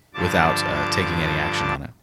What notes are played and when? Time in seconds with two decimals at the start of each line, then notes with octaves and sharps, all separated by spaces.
0.14 G2 D3 F3 A5 D6